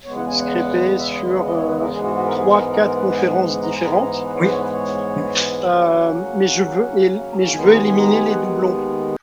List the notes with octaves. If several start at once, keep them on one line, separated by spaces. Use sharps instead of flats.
E2 C#3 G#3 B3 C#5
F#5
G#5
F#5
E5
D#5
D#5
C#5
B4
A#4
G#2 E3 G#3 B3 G#4
F#4
F#4
A#4
G#4
A#4
A#4
A#4
B4
B4
F#5
F#5
A#5
G#2 E3 G#3 B3 G#5
A#5
G#5
A#5
B4
C#5
B4
C#5
B4
C#5
C#3 F#3 A#3 C#4 F#5
D#2 D#3 G#3 B3 G#5
A#5
G#5
G#5
A#5
G#5
F#5